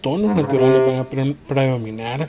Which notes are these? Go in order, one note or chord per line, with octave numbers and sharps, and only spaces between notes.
G#2
F#2
G#2
C#3
C3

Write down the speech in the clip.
tonos naturales van a predominar,